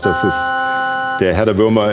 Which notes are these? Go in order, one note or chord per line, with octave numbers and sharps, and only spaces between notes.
C4 F#6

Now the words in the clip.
dass es der Herr der Würmer